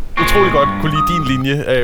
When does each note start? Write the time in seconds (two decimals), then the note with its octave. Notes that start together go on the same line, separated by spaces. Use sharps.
0.17 A#2 G#3 C4 C#6
0.63 G2
0.95 D#6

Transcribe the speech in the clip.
utrolig godt kunne lide din linje.